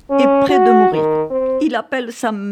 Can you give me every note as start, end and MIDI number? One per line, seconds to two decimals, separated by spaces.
0.11 0.47 61
0.49 0.87 66
0.92 1.22 51
1.30 1.58 60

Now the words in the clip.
et près de mourir. Il appelle sa